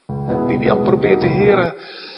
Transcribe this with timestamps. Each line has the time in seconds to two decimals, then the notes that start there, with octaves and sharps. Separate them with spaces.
0.09 C#2
0.27 B2 G#3 B3 E4
0.47 C#2
0.65 B2 G#3 B3 E4
0.84 C#2
1.03 B2 F#3 A#3 D#4
1.22 C#2
1.40 B2 F#3 A#3 D#4